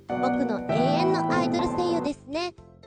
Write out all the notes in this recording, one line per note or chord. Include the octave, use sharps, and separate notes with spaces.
B2 F#3 B3 D5 F#5
A2 E3 B3 E5 G5
G5 B5
B2 A3 C4
A5 C6
F#3 B3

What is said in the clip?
僕の永遠のアイドル声優ですね。